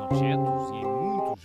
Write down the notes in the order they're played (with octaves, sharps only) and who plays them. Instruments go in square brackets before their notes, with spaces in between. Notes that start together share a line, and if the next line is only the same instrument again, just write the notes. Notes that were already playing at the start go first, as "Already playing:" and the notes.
Already playing: [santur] C4
[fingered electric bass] C#3 [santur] G4 C5
[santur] C4
G4 C5
G#3